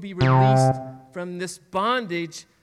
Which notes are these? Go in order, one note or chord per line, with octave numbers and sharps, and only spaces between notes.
C3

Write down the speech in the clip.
be released from this bondage